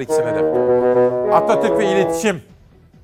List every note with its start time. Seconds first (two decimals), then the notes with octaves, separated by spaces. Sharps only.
0.09 D#3
0.22 D#3
0.38 D#2
0.52 B2
0.67 B2
0.81 B2
0.95 B2
1.09 B2
1.23 G#3
1.38 C#2
1.52 C#3
1.67 E3
1.82 E3
1.96 C#2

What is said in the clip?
ikisine de. Atatürk ve İletişim.